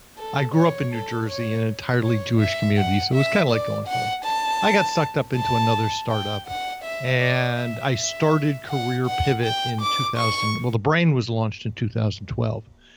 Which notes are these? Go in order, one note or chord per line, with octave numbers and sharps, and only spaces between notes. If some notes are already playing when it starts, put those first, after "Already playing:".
A4
C#5
A4
C#5
C#5
E5
F#5
E5
D5
F#5
A5
A5
G5
F#5
E5
D5
E5
E5
F#5
F#5
G5
D6
C#6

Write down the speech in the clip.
I grew up in New Jersey in an entirely Jewish community, so it was kind of like going home. I got sucked up into another startup and I started Career Pivot in 2000. Well, the brain was launched in 2012.